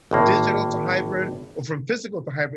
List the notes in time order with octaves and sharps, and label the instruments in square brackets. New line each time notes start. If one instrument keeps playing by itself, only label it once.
[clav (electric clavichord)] G#1 A2 A#3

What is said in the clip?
digital to hybrid or from physical to hybrid.